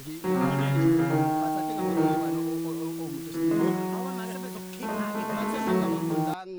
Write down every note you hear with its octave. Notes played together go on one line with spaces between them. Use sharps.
F#3
C3
C#3
C#3
E3
C#3
D#3
F#3
E3
D#3
E3
E3
G#3
F#3
A3
G#3
A3
G#3
A3
A3
F#3
E3
E3
D#3